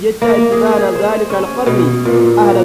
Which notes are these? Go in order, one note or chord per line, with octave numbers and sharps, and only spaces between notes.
A#3
G#4
G#4
C5
C#4
B2
A#2
A#3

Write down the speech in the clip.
jecha itti baana zaalika alqarni ahla